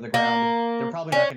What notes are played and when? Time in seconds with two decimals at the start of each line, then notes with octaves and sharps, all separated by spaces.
0.14 A#3
1.12 C#4